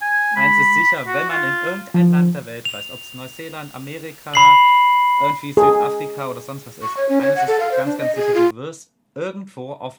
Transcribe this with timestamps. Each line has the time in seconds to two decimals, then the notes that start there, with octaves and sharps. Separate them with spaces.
0.02 G#5
0.36 B5
1.07 F#4
1.31 F4
1.94 F3
2.65 F7
4.34 B5 C7 F#7
5.57 G#4
6.82 C#6
6.97 C#5
7.09 C#4
7.21 C#5
7.36 F#5
7.48 A4
7.60 F5
7.71 C5
7.85 D4
7.99 D#5
8.16 G#4
8.34 F4